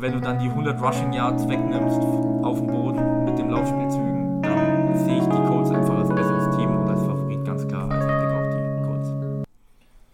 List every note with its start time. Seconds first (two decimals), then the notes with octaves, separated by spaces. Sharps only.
0.07 B2 B3
0.22 B3
0.51 A3
0.83 B3
0.94 B2 C#4
1.25 D#4
1.39 A3
1.54 E4
1.75 C#4
1.82 B2 D#4
2.25 A3
2.68 B2 C#4
2.98 D#4
3.13 A3
3.27 F#4
3.56 C#3 C#4
3.99 F#3 A3
4.43 C#3 D#4
4.50 E4
4.57 D#4
4.87 F#3 A3
5.09 E4
5.20 F#4
5.30 C#3 G#4
5.74 F#3 A3 C#5
6.11 B4
6.17 C#3 C#5
6.61 F#3 A3
7.04 C#3
7.47 G#3
7.91 C#3 D#5
8.01 C#5
8.09 D#5
8.35 G#3
8.78 C#3
9.22 G#3